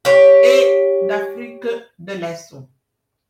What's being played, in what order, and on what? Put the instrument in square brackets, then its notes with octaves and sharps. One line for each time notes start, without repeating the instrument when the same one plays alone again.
[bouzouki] G4 C#5